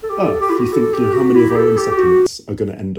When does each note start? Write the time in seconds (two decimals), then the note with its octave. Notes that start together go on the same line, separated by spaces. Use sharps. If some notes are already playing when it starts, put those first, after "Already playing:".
0.03 A4
0.10 G4
0.24 A4
0.41 G4
0.49 E4
0.56 F#4
0.72 A4
0.94 G4
1.13 F#4
1.35 E4
1.49 G4
1.56 A4
1.77 G4
1.91 G4
1.98 F#4